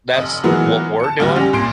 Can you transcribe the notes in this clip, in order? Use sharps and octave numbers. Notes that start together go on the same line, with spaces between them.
F1 D#5
E3 F#3 G#3 B3 F#4 A#4
A5 C#7
F1 D2 G3 F#4 A#6
C#4 G4
C2 A#2 C6 C7 D7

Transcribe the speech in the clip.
That's what we're doing.